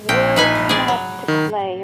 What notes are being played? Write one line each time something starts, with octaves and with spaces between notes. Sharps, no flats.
A#1 G5
D#4 B4 G#5
G#4 D5
F#3
D#3